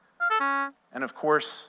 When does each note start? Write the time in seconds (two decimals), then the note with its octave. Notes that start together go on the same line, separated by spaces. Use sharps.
0.21 F5
0.30 A4
0.40 C#4